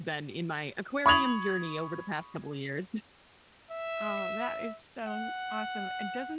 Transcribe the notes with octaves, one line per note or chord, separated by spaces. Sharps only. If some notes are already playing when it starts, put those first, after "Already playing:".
B5 C#6 D#6 G#6 F7 F#7
E5
F#5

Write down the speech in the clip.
been in my aquarium journey over the past couple of years. Oh, that is so awesome. And doesn't